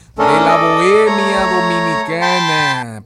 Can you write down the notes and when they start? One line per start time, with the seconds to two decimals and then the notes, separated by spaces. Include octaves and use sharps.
0.18 A3 C#4 D4 A4 A#4
0.48 A4 D5 D#5
1.06 A3 C#5 A#5
2.21 G5 A5 B5 C6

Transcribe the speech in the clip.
de la bohemia dominicana.